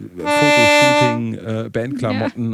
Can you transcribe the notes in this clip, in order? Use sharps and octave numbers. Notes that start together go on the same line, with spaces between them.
D4